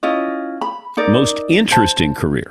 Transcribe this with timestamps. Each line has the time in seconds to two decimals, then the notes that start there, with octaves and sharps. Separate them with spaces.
0.03 C#4 E4 F4 D#5
0.61 B5
0.97 D#4 A#4 D5
1.71 C5 A5